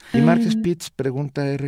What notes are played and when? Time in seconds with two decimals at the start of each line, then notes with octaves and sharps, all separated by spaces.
0.14 A#3
0.43 A3